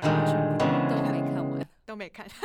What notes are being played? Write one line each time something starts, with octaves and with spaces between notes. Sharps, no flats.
A#2 D3 D#3 G3 G#3
C#3 E3 G#3 B3 C4